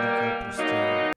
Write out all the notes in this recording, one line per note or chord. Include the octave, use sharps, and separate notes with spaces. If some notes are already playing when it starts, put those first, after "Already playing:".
Already playing: B2 G3 A#3
B2 F#3 A#3 D#4